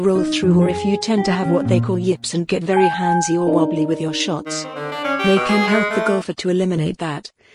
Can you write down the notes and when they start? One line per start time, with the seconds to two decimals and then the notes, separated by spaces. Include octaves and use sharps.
0.15 D#4
0.43 F2
0.62 G#4
1.18 G4
1.42 C#4
1.65 A#2
2.73 G#5 G6
3.47 D4 D#4 A#4
4.46 D#3
4.64 C4
4.75 D3
4.91 D4
5.04 C#4
5.19 G4
5.36 B2
5.49 G#4
5.67 G#3
5.90 A3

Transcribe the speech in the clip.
roll through or if you tend to have what they call yips and get very handsy or wobbly with your shots. They can help the golfer to eliminate that,